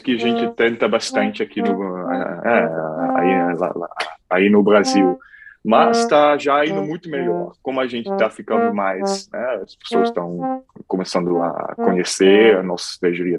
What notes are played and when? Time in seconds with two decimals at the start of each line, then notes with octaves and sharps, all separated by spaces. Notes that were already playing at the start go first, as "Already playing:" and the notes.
0.19 A#3
1.12 C4
1.59 A#3
2.05 C4
2.51 A#3
2.98 C4
4.82 C4
5.75 A#3
6.68 G3
7.15 F3
8.06 G3
8.53 A#3
8.99 G3
9.92 A#3
10.39 C4
11.31 C4
11.78 A#3
12.24 G3